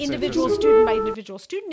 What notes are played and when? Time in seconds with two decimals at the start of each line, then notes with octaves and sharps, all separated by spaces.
0.21 F#4
0.34 E4
0.48 G#4
0.61 A4